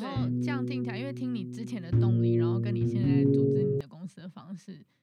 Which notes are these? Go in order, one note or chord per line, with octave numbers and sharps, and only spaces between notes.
B2
A#2
B2
C#3
A#3